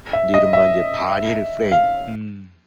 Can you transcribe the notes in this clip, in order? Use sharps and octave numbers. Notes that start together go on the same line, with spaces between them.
E5
D#5
E5
F5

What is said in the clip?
이제 이른바 이제 반일 프레임. 음.